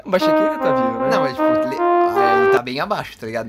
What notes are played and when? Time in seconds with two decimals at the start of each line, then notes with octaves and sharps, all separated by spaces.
0.21 D#4
0.60 C4
0.99 C4
1.38 D#4
1.78 F4
2.17 G4